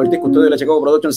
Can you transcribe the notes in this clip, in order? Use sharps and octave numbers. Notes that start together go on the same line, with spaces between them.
F4
C#4